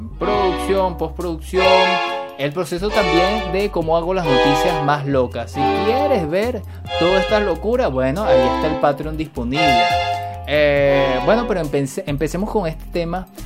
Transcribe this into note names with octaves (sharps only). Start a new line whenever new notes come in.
B3 D4 F#4
F4 A4 C#5 F5 G#5
F#4 A4 D5
D#4 G4 B4 D#5 G#5
A3 D4 G4
G#4 C5 F5 G#5
C4 E4 A4 C5
G#4 C5 F5 A5
C#4 F#4 B4